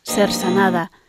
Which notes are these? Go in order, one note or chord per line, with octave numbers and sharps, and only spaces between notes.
G2 F3 A#3 D#4 G4
C3 D#3 A#3 D#4 G4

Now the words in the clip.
ser sanada,